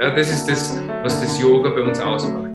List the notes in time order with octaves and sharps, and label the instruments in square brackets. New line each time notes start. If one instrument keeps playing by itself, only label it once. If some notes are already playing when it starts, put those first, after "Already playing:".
Already playing: [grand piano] F#3 [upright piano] F#4
[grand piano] A3
[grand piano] D3 [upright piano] A#3
[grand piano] D3
[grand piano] F#3 [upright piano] C4
[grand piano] A3
[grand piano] D3 [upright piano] A#3
[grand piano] D3
F#3
A#3
[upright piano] A#3 [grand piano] D4
[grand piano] D3
[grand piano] F#3 [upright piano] A3